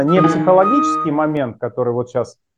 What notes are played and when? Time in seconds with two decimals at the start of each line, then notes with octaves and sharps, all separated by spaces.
0.08 E6
0.16 D#3 D#6
0.24 E3
0.32 D#3
0.62 D#6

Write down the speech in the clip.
Не психологический момент, который вот сейчас